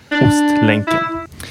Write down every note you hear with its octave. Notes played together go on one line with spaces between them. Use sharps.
D4
E4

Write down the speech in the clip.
Ostlänken.